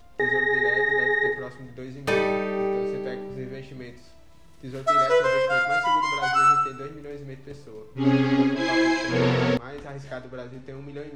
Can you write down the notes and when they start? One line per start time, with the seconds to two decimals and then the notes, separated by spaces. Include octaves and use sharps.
0.20 G#4 A#6
2.07 G3 D#4 G4 A4
4.87 E5
5.09 B4
5.23 C5
5.49 F5
5.69 F5
5.84 B5
6.01 C6
6.21 F#5
6.34 E6
7.94 C3 C#4 G#4
8.53 E4 C5 G#5 G#6 C7
9.06 F2 C3 B3 A4 A#4 C#5